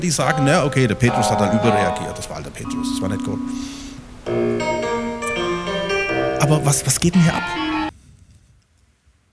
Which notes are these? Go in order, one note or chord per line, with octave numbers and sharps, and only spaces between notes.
C4
F#3 G#3 C4
A3 B3 F#4
B3 C#4 D#6
A#1
D#4
A#3
D5
F3
G3
G4
C2
F3 A#4
F4 A5
D#4 E4 C#6
D#5 G#5 A5 E6